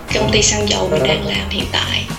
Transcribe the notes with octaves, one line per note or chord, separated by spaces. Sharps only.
C3
D#3
C3
D#3